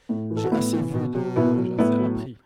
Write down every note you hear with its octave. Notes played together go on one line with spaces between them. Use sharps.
A2
E3
A4
F#4
A2 B3 E4
E3
B2
F#3
B2 B3 E4
F#3
A2 B3 E4
F#3